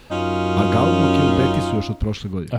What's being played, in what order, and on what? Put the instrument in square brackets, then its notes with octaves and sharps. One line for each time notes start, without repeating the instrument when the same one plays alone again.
[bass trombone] F#2 [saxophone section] C#4 D#4 F4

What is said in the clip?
A Gaudlok je u Betisu još od prošle godine.